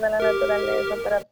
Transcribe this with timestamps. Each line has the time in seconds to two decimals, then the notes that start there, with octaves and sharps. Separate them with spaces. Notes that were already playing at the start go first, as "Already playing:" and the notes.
0.20 G4 A#4